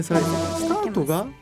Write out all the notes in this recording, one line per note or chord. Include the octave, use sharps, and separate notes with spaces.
F#2 E3 E4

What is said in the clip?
らせていただきます。